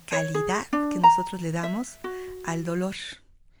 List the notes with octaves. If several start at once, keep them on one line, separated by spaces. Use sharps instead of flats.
C#5
G#4
D4
A#5
E5
F#4